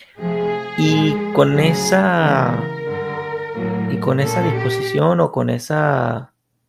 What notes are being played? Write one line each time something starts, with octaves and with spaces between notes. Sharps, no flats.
C3 F3 A3 G#4
A#2 F3 G#3
D2 C#3 F#3 G#4
C#3 E3 G#3 B3 A#4
G2 D3 G3
A2 F#3 A#3
A#2 G3 A#3 C#4 A4
G4